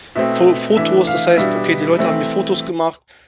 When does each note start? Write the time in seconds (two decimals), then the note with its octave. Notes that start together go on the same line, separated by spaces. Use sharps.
0.15 B2 A3 C4 E5
0.77 E3 A3 D4 E5
1.07 F5
1.37 B2 G3 D4 E5
1.98 E3 A3 C4